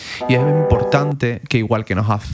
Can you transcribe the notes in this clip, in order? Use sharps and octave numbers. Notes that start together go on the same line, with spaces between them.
B2
G3
G#5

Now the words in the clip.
Y es importante que igual que nos,